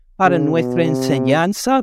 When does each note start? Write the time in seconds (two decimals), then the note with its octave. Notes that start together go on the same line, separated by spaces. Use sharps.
0.25 C#3
0.54 B2
0.83 C3